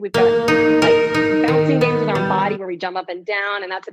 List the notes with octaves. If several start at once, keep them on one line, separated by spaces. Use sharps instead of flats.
A#3
D#4
A#4
D#4
D#3
B3
G3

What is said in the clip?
We've got bouncing games with our own body where we jump up and down and that's a